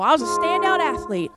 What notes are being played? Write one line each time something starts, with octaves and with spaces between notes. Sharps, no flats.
G#2 F4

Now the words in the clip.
I was a standout athlete.